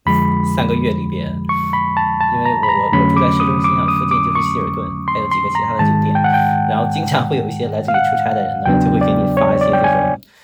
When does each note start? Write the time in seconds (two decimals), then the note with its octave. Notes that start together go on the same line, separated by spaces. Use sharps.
0.06 F2 D3 F3 G#3 B5
1.49 C#6
1.73 B5
1.97 A5
2.21 A5
2.45 A#5
2.63 B5
2.69 A#5
2.92 F2 D3 F#3 A3 C#4 B5
3.17 D6
3.40 D#6
3.64 D6
3.88 D#6
4.11 D6
4.35 C#6
5.08 C6
5.31 C6
5.55 A#5
5.79 G#2 D#3 G#3 A5
6.15 G5
6.24 F#5
6.34 G5
7.88 F5
7.94 F#5
8.66 E2 C#3 F#3 B3 D4 G5
9.01 D5
9.37 C#5
9.61 D5
9.73 G5
9.84 G#5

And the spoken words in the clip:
三个月里边。因为我我我住在市中心啊，附近就是希尔顿，还有几个其他的酒店，然后经常会有一些来这里出差的人呢，就会给你发一些这种